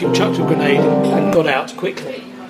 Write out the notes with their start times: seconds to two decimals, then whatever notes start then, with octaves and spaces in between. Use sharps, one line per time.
0.01 C3 F3 C4 A#4
0.39 D3 G3 C4
0.76 D3 G3 C4 A#4 D5
1.13 G3 D4 G4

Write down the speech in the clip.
You've chucked a grenade and, and got out quickly.